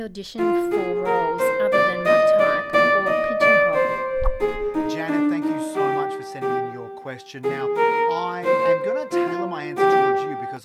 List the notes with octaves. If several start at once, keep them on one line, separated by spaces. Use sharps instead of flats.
F4
G#4
A#4
C5
D5
D#5
D5
D5
D#5
D5
C5
G#4
D#4
D4
D#4
G4
G4
G#4
A#4
C5
F4
G4